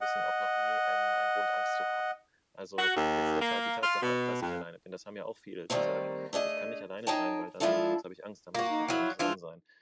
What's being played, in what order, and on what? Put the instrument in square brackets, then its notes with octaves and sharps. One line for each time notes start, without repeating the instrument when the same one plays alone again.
[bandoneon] D#5 F#5
[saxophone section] F#4
D#2
A#3
F4
B2
F2
[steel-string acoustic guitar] D#3 G3 A3 A#3 C4
A3 D4 G#4 D#5
D#4 G#4 C#5 G5 A5
F3 G#3 D4 E4 F4 A4
[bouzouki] A#3 F#4 [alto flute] F4
[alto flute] D#4
[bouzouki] F3 F#3 [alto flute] E4
[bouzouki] E3 F3 F4 [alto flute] D4